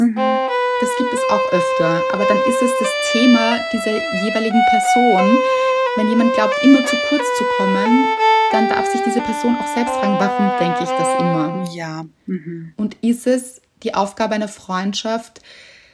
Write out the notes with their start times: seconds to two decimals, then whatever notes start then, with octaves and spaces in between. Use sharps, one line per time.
0.17 C4
0.51 B4
1.17 C5
1.51 C5
2.18 C5
2.85 D5
3.52 E5
4.52 F#5
4.85 F#5
5.18 C5
5.86 B4
6.19 C5
6.52 D5
6.86 D5
7.19 B4
7.86 A4
8.19 A4
8.52 G4
9.19 D4
9.87 C4
10.20 B3
10.86 C4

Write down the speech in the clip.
Mhm das gibt es auch öfter. Aber dann ist es das Thema dieser jeweiligen Person. Wenn jemand glaubt, immer zu kurz zu kommen, dann darf sich diese Person auch selbst fragen, warum denke ich das immer? Ja. Mhm. Und ist es die Aufgabe einer Freundschaft,